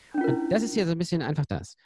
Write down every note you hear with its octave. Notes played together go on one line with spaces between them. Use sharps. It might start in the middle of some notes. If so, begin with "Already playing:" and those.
C#4 D4 E4 F4 A#4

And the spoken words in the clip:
Und das ist ja so ein bisschen einfach das.